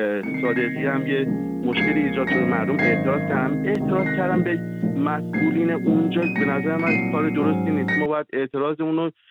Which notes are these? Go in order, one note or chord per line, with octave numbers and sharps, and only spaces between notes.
C2 C3 D#3 A#3 C#7
C7
A#6
G#6 C7
C2 C3 D#3 A#3
C#2 C#3 F3 A#3 C#4
C#7
C#2 C#3 F3 A#3 C#4 G#6 C7
G#1 F#2 D#3 A#6 C#7
G#1 F#2 D#3 G#6 C7
C#2 C3 D#3
C#2 C3 D#3
C7
F#6 A#6
A#1 A#2 F3 A#3 D#4
A#1 A#2 F3 A#3 D#4
A#1 A#2 F#3 C4 D#4 G#6 C7
A#1 A#2 F#3 C4 D#4
D#7
C2 A#2 F#3 A#6 C#7
C#7
C2 A#2 F#3 C7 D#7
G#2 F#3 C#4
F#3 A#6 C#7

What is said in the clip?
صادقی هم یه مشکلی ایجاد شده مردم اعتراض کردن. اعتراض کردن به مسئولین اونجا به نظر من کار درستی نیست. ما باید اعتراضمون رو